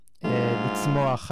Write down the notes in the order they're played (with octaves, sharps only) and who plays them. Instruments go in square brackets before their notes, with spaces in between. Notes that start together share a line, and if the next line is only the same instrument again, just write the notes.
[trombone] G#2 [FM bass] G3 [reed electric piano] A3 D4 [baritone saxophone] F4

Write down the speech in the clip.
uh, לצמוח.